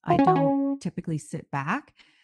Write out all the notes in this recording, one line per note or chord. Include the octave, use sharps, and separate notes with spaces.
F4
C#4
F#4
C#4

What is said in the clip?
I don't typically sit back